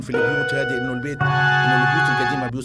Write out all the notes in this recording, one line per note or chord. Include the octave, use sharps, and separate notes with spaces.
A#4 B4 D#5 F#5
C#3 F#4 G#4 F#5 G#5 A5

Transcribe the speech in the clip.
في البيوت هذه إنه البيت إنه البيوت القديمة بيوت